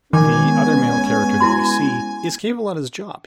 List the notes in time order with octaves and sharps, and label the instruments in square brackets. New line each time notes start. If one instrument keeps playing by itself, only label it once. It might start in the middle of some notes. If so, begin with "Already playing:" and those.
[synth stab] D#3 [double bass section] G#3 B3 C#4 [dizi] G#5 [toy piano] D6
[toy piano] E4 F#4 C6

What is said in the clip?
The other male character that we see is capable at his job.